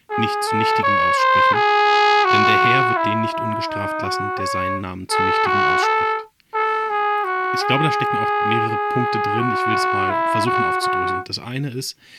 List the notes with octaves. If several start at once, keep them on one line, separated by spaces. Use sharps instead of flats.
G#4
A4
C#5
C5
G#4
F#4
E4
E4
D#4
F#4
C#5
A4
F#4
A4
A4
G#4
F#4
G#4
G#4
F#4
E4
F#4
F#4